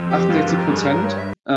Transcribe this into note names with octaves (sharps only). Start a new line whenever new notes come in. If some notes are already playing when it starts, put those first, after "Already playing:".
Already playing: F2
G4
G2 F4
F2 G4
A#4
G2 G#4
A#4
C#5
E5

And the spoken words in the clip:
68 Prozent